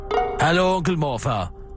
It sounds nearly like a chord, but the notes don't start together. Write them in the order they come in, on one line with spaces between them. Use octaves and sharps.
G#4 A#4 F#5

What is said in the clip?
Hallo, onkel morfar,